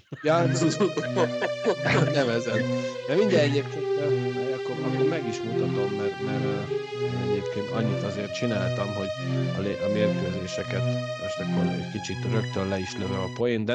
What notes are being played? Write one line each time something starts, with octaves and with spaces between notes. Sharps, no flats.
C3 D#3 D#5
B2 D5
C3 D#3
C5
B2
B4
B2 G#4
G4
B2
C3 D#3
F4
C3 F3 G4
C3 D#3
G#4
B2
B4
C3 F3 D5
D#5
B2
C3 F3 D5
C5
C3 F3
D#5
B2
C3 F3 G5
G#5
B2 B5
G#5
B2 B5